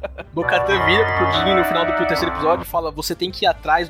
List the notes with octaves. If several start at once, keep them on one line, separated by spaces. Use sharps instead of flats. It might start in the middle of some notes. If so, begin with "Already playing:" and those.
B2 D5
F#2 C#4 D#5 B5 C6 A6
D#4 D5 E5 F#5
F2